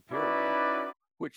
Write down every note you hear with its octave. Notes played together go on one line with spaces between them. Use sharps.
C#4 D#4 E4 F#4 B4 D5